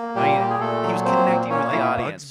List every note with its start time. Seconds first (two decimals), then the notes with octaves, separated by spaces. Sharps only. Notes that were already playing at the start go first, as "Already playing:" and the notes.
Already playing: A#3
0.16 A#2 G3 G4
0.38 A#2 G4
0.50 G#4
0.60 A#2 A3 A4
0.83 F#3
1.05 A#3 C4 C5
1.27 A#2
1.50 A#3 C#4 C#5
1.72 A#2 E4 E5